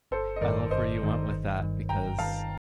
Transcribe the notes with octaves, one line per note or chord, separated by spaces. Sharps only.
G1 A4 C5
D#5
G2 D#3 A#4 D5
G1 C5 D#5
G2 D#3
G1
G2 D#3
G1 G5 A#5
G2 D#3 F5 A5